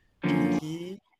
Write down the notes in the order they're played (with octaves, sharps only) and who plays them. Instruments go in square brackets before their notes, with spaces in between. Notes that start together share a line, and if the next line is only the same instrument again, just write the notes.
[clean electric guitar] F#2 D3 F3 A#3 C#4